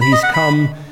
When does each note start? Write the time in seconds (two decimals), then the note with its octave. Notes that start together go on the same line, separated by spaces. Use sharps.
0.01 B5
0.12 D#5
0.23 F#5
0.34 B5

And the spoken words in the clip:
He's come